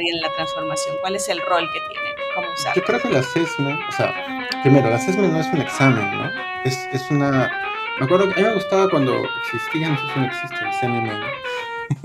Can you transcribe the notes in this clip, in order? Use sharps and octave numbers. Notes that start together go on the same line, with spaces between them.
C#5
C#5
D#5
D5
C#5
D5
C#5
D5
C#5
D#5
D5
C#5
C5
B4
B4
A#4
A4
G#4
G4
F#4
C#4
C4
B3
C4
C#4
F#4
D#4
E4
F4
G#4
G4
G#4
C5
F#4
F#4
F4
G4
G#4
A4
A#4
C5
C#5
A#4
D5
D#5
D5
C#5
C5
A#4
A4
A4
A#4
G#4
A4
F#4
G4
F4
F4
G4
G4
G4
G#4
D5
C#5
C5
B4
A#4